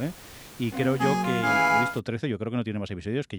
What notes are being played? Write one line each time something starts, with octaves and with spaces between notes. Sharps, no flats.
B3 C4 F5
B2 F#3 A#3 G#4
F4
D#2 A2 E3 C#4 G#4 F5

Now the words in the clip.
¿eh? Y creo yo que he visto 13, yo creo que no tiene más episodios, que